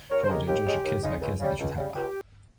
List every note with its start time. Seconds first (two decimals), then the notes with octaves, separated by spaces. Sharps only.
0.10 D#2 A#4 C#5
0.24 C5
0.28 C#3 G#3 D#4 G4 A#4
0.47 D#2 G4
0.66 C#3 G#3 D#4
0.84 D#2
1.03 C#3 G#3 D#4
1.21 C#2
1.40 C#3 G3
1.59 C#2
1.77 C#3 G3
1.95 C#2 G4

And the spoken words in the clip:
所以我觉得就是 case by case 的去谈吧。